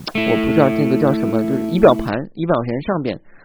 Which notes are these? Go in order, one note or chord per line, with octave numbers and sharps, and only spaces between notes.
A3 E4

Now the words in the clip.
我不知道这个叫什么，就是仪表盘，仪表盘上边。